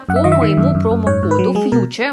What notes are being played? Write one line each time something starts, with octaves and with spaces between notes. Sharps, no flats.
F#2 F#5
E5
D#3 D#5
E5
D#3
F#2
F#2
F#2
G#2 C#5
G#2
B4
F#3
G#3 G#4
B2 A#4